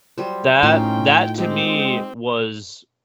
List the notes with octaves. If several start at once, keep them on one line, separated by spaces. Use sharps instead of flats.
F#3 G3 C5
A2 C#4 D#4 F4 G5 C6
G#3 C4 G4 G5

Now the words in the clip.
that that to me was